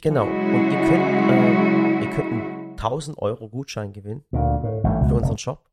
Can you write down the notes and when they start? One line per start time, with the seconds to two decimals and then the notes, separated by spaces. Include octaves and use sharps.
0.17 C#3 F#3 G#3 E4 F#4
4.33 D2 A#2
4.64 A2
4.84 A1 G2 A#2 A3
5.01 C#2 B2
5.22 F1